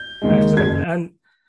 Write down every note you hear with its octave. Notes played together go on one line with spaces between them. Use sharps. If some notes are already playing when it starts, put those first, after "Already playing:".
Already playing: G6
D#2 D#3 G#3
F#1 G#6